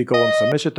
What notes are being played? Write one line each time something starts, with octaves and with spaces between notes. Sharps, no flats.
D#5